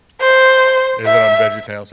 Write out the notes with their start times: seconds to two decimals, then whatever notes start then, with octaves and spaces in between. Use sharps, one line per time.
0.21 C5
1.07 E5